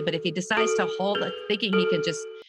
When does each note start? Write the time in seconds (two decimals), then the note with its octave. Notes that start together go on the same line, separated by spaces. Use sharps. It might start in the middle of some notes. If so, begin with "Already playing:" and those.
Already playing: F#4 A4
0.57 F#4 A4
1.15 G#4 B4
1.73 F#4 A4